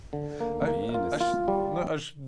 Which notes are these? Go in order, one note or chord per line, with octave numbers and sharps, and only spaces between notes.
D3
A#3
A#3
F4
F4
G3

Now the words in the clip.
Aš, aš, nu, aš